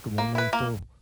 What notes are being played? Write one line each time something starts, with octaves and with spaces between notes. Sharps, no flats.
A#3
E4 B4
A#3